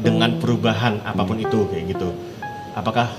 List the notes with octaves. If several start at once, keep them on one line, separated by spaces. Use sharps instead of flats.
E3
F#2
G4
F4
G#5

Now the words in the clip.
dengan perubahan apa pun itu kayak gitu. Apakah